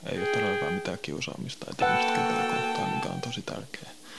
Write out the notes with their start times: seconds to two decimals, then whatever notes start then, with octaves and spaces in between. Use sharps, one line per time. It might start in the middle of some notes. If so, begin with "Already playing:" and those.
0.16 G#4 G5
1.82 A#3 F#4 A4 B4 F#5 G5